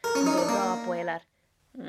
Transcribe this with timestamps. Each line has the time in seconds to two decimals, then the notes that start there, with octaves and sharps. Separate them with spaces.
0.04 A#4
0.15 C#4
0.26 D#4
0.38 D4
0.49 A#3